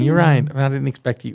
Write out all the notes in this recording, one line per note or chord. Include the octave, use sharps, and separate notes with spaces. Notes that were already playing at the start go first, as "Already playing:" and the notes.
D#4
D4
D3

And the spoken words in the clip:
You're right. I didn't expect you.